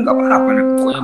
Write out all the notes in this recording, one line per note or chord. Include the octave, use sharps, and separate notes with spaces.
C4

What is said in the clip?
nggak apa-apa nak. Pokoknya